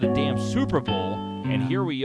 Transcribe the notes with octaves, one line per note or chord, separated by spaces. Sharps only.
G#2 B3 F#4 C#5
G2 A4
C3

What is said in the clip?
the damn Super Bowl, and here we